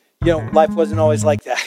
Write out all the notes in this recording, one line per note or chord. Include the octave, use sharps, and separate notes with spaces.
F1
A2
G#3
G#3
G#2
A2
G#2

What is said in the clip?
you know, life wasn't always like that.